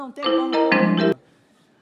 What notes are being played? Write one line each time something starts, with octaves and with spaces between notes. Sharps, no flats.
E4 C5 D6
E4 A#4 D#5 A#5
F3 G3 G#3 C4 D4 C5
E4 G4 A#4 E5